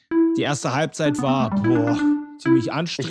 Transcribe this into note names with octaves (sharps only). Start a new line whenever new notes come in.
E4
D4
B3
C4
A3
G3
E4
D4
D4
D4
E4